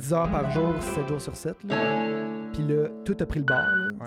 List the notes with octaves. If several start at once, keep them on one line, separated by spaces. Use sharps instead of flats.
G2 F3 G3 G#3
D5 E5 F#5
F4 A4 B4
F2
F2 C4 G4
D3 A3 E4 C#5 E5 G#5
F#6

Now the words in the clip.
10 heures là. par jour, 7 jours sur 7. Là. Ouais. Puis là, tout a pris le bord. là. Ouais.